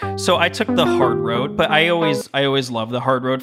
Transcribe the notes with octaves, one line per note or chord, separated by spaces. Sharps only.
G2 G4
G2
G2 B3
F4
D#3 G4
G#3
G#3
G#3 B4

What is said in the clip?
So i took the hard road but i always i always love the hard road